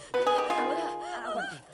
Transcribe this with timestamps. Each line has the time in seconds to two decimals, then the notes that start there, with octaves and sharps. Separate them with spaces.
0.14 B3 B4
0.27 G#4
0.36 D#3 G4
0.50 F4 G#4
0.58 D#3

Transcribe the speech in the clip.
A ver, ahora aguante.